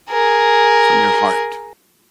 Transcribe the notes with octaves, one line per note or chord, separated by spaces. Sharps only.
G#4 A#4